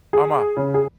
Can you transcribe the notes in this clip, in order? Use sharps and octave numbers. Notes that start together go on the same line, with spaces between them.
G#4
C#3
G#4